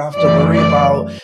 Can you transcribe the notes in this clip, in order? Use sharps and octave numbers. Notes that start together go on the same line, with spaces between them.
F#2 E3 A3 D5
D5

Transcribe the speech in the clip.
have to worry about